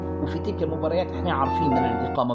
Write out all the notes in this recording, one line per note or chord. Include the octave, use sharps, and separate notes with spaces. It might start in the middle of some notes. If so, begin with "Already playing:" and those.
Already playing: F2 D#3 F#3
F2
D#3 F#3
F2
A5
D#3 F#3
F5
F#5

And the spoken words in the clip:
وفي تلك المباريات إحنا عارفين من الذي قام